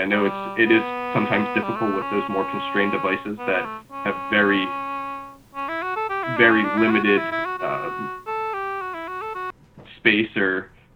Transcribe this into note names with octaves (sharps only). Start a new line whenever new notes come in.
G3
B3
G3
A3
C#4
C#4
B3
B3
A3
C#4
C#4
E4
F#4
A4
G4
E4
D4
C#4
D4
E4
F#4
F#4
E4
E4
F#4
F#4
A4
G4
F#4
E4
F#4
A4
F#4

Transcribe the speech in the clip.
I know it's it is sometimes difficult with those more constrained devices that have very very limited uh, space or